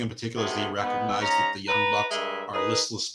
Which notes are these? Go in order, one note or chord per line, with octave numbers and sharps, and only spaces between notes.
C3 G#3 A3 B3 F#4
G#2 B3
G#2 C#4 A#5
B4 A#5
G2 G#3 A#4 E5
D#4 G#4 A#4 B4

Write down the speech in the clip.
in particular is he recognized that the Young Bucks are listless